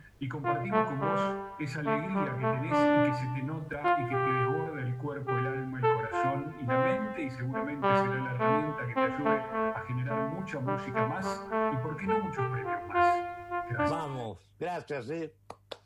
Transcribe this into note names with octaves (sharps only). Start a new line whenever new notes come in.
F4
A3
G3
A3
G3
A3
D4
F4
G4
G4
A4
F4
C4
A3
G3
A3
C4
A3
A3
A3
G3
A3
G3
A3
A4
G4
F4
F4
F4
D4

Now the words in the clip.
y compartimos con vos esa alegría que tenés y que se te nota y que te desborda el cuerpo, el alma, el corazón y la mente y seguramente será la herramienta que te ayude a generar mucha música más y por qué no muchos premios más. Gracias. Vamos, gracias, ¿eh?